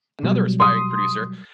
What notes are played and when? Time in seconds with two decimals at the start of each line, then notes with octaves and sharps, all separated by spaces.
0.23 B2 F#3 G3
0.60 C6 D#6